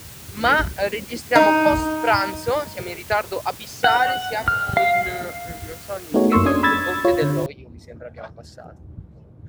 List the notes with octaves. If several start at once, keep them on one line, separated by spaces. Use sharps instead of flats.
D#4
F#5
F6
F5
A3 B3 D#4 F#4 G#4 C#5
F#2 A#3 C6 C#6 E6
C#4 D4 D#6 G#6
B5 E6 G#6 A6
F4 C#5
D3